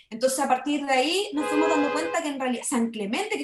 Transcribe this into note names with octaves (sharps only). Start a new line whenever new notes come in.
G#4 B4 C5